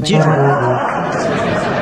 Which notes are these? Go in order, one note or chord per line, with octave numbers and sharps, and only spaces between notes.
D#3
D#3
C#3
B2